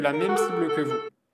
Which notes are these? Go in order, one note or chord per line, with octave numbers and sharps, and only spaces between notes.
A#4
A4
F#4
A4
A4
A4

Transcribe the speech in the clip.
la même cible que vous.